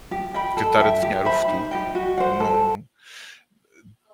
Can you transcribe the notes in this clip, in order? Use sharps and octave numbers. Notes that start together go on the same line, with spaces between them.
G4
D#5 G5 B5
A4
E5 G5
G4
C5 E5 B5
D#4
G4 D#5 G5
F#4
C5 F#5
A4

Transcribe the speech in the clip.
tentar adivinhar o futuro. Não